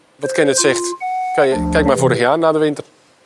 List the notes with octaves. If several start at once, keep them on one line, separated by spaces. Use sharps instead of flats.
C5
F4
F#5
D2 F3 D4
C3 E3